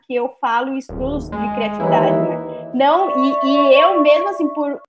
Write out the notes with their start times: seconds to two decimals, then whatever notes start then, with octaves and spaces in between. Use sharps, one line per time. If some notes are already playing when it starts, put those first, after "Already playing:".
0.89 D#1
1.32 G#3
1.80 D#2 E3 D#4 E4
2.88 D5 E5 C#6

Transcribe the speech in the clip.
que eu falo estudos de criatividade, né? Não, e, e eu mesmo assim, por